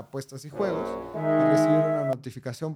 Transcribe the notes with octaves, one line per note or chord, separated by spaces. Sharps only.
A#1 F#2
D#3 G#3 D#4 E5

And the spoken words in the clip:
apuestas y juegos y recibir una notificación